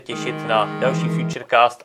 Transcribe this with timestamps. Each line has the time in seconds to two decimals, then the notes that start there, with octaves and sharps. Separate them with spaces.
0.12 D#3 G#3
0.80 E3 G#3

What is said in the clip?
těšit na další Futurecast